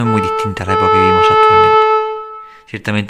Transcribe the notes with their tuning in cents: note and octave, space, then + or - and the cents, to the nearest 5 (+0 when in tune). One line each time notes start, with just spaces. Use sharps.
A4 -5
A4 -20